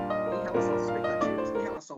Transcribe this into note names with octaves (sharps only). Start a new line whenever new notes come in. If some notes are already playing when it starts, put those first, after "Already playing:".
Already playing: A#2 G3 D4 F4 F5
D#5
A#4
C5
A#2 G3 D4 F4 A#4
A#4
F5
D#5
A2 A3 D4 D5
C5
A#4